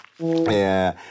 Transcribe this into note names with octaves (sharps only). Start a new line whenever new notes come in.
E3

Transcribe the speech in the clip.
É,